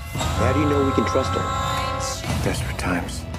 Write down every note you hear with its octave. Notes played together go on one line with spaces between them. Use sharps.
F#2 C4 C#4 C5 E6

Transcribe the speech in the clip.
How do you know we can trust her? Desperate times,